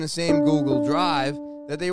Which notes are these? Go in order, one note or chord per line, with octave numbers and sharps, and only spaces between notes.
D4
D4